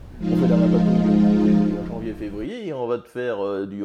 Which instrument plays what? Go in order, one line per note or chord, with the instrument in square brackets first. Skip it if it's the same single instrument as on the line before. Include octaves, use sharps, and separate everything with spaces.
[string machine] F3 G#3 D#4 F4